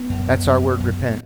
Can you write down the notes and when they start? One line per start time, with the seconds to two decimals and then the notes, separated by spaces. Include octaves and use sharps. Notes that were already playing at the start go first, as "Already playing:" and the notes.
Already playing: B3
0.10 F#2
0.27 F#2
0.45 F#2
0.63 F#2
0.80 F#2